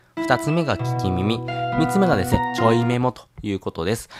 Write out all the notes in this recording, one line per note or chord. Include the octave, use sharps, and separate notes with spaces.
E4
E7
B2
F5
B3
F#4
A#5
F4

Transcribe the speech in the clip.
二つ目が聞き耳。三つ目がですね、ちょいメモということです。